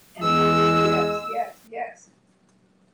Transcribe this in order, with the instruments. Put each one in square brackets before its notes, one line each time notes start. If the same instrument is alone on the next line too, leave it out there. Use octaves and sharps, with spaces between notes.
[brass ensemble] E2 [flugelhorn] G#3 [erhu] E6